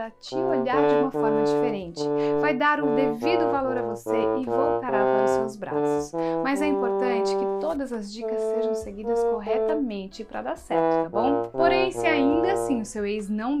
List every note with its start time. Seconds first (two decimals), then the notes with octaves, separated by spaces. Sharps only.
0.32 C3
0.73 D3
1.15 D3
1.98 D3
2.80 D3
3.23 A#2
3.65 A#2
4.06 A2
4.47 A#2
4.89 C3
5.72 D3
6.14 E3
6.55 G3
8.22 A3
9.05 A#3
9.47 A3
10.72 E3
11.14 A#2
11.55 C3
11.96 A#2